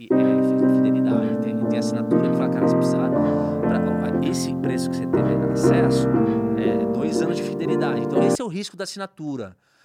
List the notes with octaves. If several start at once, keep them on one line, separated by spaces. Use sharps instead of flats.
C3 G3 C4 D#4
C3 G3 C4 D#4
A#2 A3 D4
A#2 A3 D4
C3 F3 A#3 D#4
C3 F3 A#3 D#4
F2 D3 F3 A3 D4
F2 D3 F3 A3 D4
C3 F3 C4
C3 F3 C4
C2 C3 D#3 G3 A#3
C2 C3 D#3 G3 A#3
A2 G3 A#3
A2 G3 A#3
D3 G3 A#3 F4
D3 G3 A#3 F4
C3 F3 A#3 D4 G4